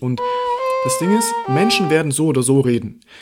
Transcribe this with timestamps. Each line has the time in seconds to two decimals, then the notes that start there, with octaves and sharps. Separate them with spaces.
0.19 B4
0.61 C5
1.05 A#4
1.48 G4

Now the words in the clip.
Und das Ding ist, Menschen werden so oder so reden.